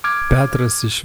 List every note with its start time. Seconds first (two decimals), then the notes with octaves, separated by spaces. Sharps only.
0.04 D6 F6 G#6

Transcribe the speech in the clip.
Petras iš